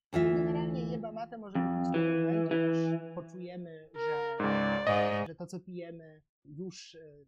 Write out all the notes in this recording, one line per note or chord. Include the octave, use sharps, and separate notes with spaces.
D2 E3 F4 E5
F2
E3
E3
A#4
C#2 G#2 D5
G#2 D#5